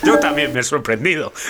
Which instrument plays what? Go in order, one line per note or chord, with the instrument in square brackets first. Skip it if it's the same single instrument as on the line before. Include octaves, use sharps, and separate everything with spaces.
[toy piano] D#4
D4
D5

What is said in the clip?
yo también me he sorprendido.